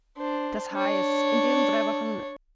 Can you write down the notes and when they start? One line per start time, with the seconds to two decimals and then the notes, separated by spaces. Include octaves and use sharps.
0.17 D4 C5
0.72 D4 C#5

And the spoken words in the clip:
Das heißt, in diesen drei Wochen